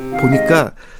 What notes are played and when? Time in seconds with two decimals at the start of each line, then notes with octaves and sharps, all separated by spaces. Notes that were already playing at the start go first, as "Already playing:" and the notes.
Already playing: C3
0.12 D#3 F5
0.32 G#3 D#5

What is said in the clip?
보니까